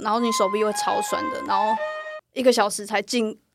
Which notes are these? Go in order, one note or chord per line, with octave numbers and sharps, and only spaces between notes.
C6
G#5
C5
A5
D#5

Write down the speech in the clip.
然后你手臂会超酸的，然后一个小时才进。